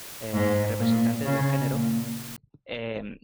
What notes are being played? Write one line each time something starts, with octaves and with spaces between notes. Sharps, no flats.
G#2
A#2
C#3
A#2